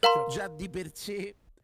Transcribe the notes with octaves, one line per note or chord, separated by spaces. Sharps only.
A#4 F5 A#5 C6